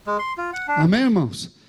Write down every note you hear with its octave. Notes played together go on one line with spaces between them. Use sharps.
G#3
C6
F4
F#5
D4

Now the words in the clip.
Amém, irmãos?